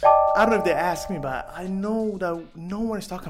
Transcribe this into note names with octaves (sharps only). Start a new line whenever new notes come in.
D5 D#5 G5 A5 D6